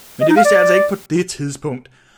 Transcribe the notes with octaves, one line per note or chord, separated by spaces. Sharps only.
D#5
D#4
F5
D5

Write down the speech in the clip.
Men det vidste jeg altså ikke på det tidspunkt.